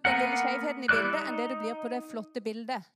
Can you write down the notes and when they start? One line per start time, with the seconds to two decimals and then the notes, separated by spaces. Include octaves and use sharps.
0.05 A#3 B3 A#4 F#5
0.89 G3 E4 D5 F#6
1.14 D#4